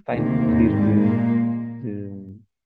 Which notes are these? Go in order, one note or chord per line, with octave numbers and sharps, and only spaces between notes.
D2 C3 D#3 G#3 A#3
D#2 D#3 G#3
G#2 G3 G#3
A#2 G#3 A#3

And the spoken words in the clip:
está a impedir de, de,